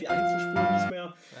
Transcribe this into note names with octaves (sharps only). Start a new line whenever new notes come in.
F3 F5
G2 F5